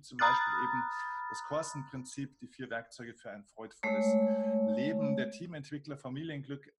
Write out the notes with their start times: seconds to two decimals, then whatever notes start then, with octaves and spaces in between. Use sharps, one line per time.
0.19 A#5 B5 D#6 F6 F#6 A6
3.83 G#3 A3 C#5